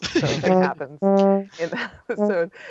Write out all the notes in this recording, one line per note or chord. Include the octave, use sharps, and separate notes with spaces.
F#3
G3
G#3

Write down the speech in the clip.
Something happens in the episode,